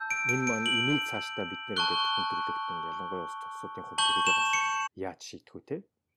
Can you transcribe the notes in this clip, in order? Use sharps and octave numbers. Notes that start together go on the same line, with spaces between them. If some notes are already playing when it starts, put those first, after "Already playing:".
Already playing: A5 E6 G6
D7
D7
D7
F#7
A5 C#6 F#6 G7
A5 C#6 G6 F#7
E7
C#7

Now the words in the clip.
энэ маань энийг цаашдаа бид нэр ингээд хүндрэлтэн ялангуяа ус тусуудын хувь тэрийгээ бас яаж шийдэх вэ те.